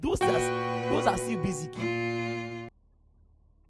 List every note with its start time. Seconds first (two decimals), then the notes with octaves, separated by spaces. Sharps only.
0.21 A#2 F#4 B4 G5
1.75 A#2 F4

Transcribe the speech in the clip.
Those are, those are still basic.